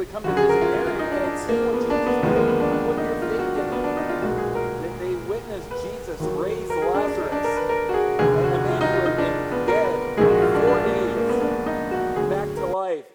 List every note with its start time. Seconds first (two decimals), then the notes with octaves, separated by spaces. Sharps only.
0.24 G#1 F#2 D3 F#4
0.37 G#4
0.49 A#4
0.61 F4
0.74 F4
0.87 F4
0.99 D#4
1.12 D4
1.24 D4
1.49 A#3
1.74 B3
1.90 D4
2.06 B3
2.23 D#2 D3 F3 G#3 B3
2.36 A#3
2.48 B3
2.60 D4
2.73 D4
2.97 D#4
3.22 F4
3.39 F#4
3.56 D4
3.72 B3
3.84 D4
3.97 D#4
4.09 F4
4.21 B1 A#2 G#3 F#4
4.38 G#4
4.55 A#4
5.71 B4
6.20 D#2 D#3 F#3
6.70 A#4
6.82 G#4
6.94 D4
7.07 D4
7.20 D#4
7.32 D4
7.44 A#4
7.56 B4
7.69 A#4
7.89 F#4
7.94 G#4
8.19 F1 D#2 D3 G#4
8.44 F#4
8.68 F4
8.81 D#4
8.93 F4
9.06 D#4
9.18 D4
9.52 B3
9.68 A#4
9.84 B4
10.17 A#1 G#2 D#3 G#3 G#4
10.30 F#4
10.42 F4
10.55 D4
10.67 D4
10.84 A#3
11.17 A#3
11.29 B3
11.42 D4
11.66 D#4
11.91 F#4
12.16 D2 D3 F#3 G#4
12.57 A#4